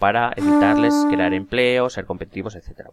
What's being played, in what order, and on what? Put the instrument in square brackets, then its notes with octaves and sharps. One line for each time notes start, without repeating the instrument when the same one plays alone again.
[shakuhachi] D4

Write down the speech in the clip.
para evitarles crear empleo, ser competitivos, etcétera.